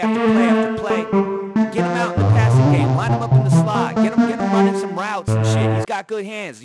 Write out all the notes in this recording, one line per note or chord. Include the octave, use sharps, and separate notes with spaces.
A3
A#3
A3
A#3
A3
A3
G3
A3
F3
G2
A2
A#2
C3
D3
A#2
C3
A#2
C3
E3
A#3
A3
A#3
G3
A2